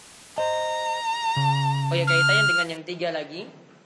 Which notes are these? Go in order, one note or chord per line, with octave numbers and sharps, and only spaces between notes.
C5 D#5 A#5
C#3
F6